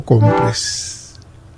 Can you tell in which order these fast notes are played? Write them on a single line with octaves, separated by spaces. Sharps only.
D4 E3 G3